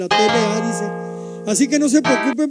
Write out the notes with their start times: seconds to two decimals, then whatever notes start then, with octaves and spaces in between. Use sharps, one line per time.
0.11 G#3 G#4 C5 D#5
0.29 F3 A#3
2.04 A3 D#4 E4 G4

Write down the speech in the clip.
la TLA dice, así que no se preocupen